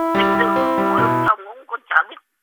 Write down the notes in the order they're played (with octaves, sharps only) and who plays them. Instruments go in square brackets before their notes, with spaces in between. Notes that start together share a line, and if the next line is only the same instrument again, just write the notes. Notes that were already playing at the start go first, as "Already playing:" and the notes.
Already playing: [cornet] E4
[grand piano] G3
G3
C4
G3
B2